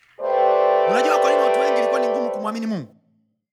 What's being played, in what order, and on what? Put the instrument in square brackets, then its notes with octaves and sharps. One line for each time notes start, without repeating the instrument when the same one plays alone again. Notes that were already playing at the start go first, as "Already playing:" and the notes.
[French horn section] A3 G4 B4 C5 D5